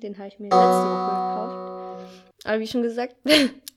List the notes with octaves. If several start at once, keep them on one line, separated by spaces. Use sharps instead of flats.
F#3 B3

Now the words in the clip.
Den habe ich mir letzte Woche gekauft. Aber wie schon gesagt,